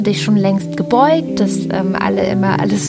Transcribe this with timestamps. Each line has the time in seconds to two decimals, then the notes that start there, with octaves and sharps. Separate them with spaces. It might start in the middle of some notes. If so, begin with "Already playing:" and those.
Already playing: D3 B3 G4
0.10 E3
0.27 E3
0.44 E3
0.61 D4
0.78 D4
0.94 E3
1.11 C4
1.28 G3
1.46 E3
1.62 G3
1.79 G3
1.95 G3
2.13 F#4
2.29 B2
2.47 D3
2.64 D3